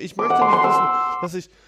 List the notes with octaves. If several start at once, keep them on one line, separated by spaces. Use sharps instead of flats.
D6
F#5
C6
C6
E6